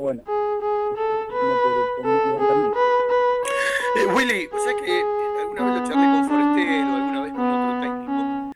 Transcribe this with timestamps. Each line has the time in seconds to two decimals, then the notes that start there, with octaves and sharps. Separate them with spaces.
0.27 G#4
0.62 G#4
0.97 A4
1.33 B4
2.05 A4
2.40 G#4
2.75 B4
3.10 B4
3.46 C#5
3.82 B4
4.52 G#4
4.88 G#4
5.59 B3
5.94 C#4
6.30 D4
6.66 C#4
7.36 B3
8.08 C#4